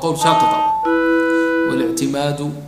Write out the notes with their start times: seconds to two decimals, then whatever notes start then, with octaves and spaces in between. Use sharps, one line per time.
0.21 D#4 A5
0.85 E4 B4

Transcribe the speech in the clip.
qowl saaqita walictimaadu